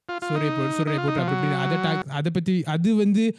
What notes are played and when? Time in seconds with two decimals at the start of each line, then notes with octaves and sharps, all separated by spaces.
0.09 F4
0.22 F4
0.35 D#4
0.87 D#4
0.98 F4
1.08 D#4
1.18 F3
1.28 F#3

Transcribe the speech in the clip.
சூரிய போ சூரிய போட்டு அப்படி இப்படின்னு அதை டாக் அதை பற்றி அது வந்து